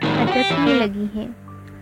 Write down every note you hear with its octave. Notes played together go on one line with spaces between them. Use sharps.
A2 D#3
F#4 G4
E3
A#3